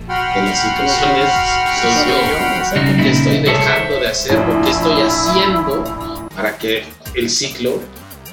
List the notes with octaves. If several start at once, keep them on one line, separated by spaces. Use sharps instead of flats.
F#4 F#5 G5 B5 C6 F6
C#3 G3 D#4
A#2 C#3 D#4 E4
C2 G#4 A4 C#5 E5 A5
C5 E5
A#1 A2 E4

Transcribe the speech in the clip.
de las situaciones soy yo. exactamente. ¿Qué estoy dejando de hacer o qué estoy haciendo para que el ciclo...